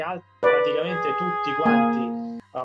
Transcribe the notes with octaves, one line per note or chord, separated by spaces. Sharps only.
B4 D5
G#4
A#3 G#5